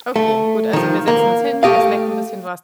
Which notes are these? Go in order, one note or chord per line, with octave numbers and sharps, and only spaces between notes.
A3
D#3 F3
A#3
A3 G4 D#5 F5